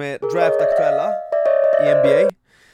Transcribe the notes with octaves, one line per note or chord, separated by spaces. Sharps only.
G#4 A#4
C#5 D#5
D5 E5
E5
D#5 F5
D5 E5
C#5 D#5
D#5
D5 E5
C5 D5
B4 C#5